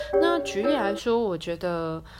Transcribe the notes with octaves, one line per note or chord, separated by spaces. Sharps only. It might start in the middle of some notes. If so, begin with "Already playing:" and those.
Already playing: D5
C#4 G4 C#5
E4 A#4 C#5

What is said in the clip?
那举例来说，我觉得，